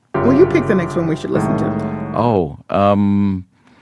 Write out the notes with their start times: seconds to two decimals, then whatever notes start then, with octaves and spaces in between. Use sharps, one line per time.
0.14 G1 F#2 C#3 F4 G4
1.33 C2 A2 D#3 F#3 G#3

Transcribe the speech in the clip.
Well, you pick the next one we should listen to. Oh, um,